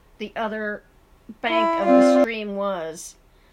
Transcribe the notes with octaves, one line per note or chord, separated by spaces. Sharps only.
E4
C4 F4 D5